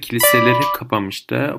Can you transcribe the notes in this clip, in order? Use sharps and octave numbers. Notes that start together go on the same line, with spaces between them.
D5 B5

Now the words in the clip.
kiliseleri kapamıştı.